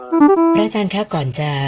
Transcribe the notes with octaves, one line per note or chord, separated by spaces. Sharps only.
E4
D4
G4
E4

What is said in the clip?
รพระอาจารย์คะก่อนจะ